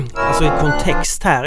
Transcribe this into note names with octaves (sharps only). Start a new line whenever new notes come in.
F#2 B2 C#4 E4 A#4 E6
A#2 D3 E3 C4 C#4 F4
D2 D4 F#6
E3 F3 D4 F4